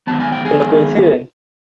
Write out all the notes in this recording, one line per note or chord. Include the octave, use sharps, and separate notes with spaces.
G#2 D#3 F#3 B3 A5
G#5
G5
G#4 G#5